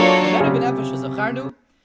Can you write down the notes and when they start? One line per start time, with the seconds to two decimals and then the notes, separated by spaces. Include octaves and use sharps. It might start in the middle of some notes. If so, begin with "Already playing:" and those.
Already playing: F#3 A#3 D4 F4 A4 C#5
0.40 C#3
0.47 C3